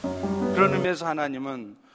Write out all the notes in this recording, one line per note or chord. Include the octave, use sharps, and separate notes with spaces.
F#2
G3
B3
C#3